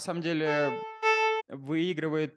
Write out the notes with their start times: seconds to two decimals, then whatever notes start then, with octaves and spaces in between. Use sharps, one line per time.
0.46 A4
1.03 A4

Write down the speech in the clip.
самом деле выигрывает